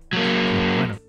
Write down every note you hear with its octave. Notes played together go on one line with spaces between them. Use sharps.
F#3 A#3